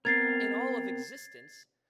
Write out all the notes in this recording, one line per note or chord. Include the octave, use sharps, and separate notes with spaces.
B3 C4 A#4 G#6 A6 C7